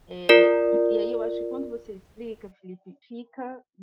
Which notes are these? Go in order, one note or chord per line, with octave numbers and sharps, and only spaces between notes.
F4 A#4 D5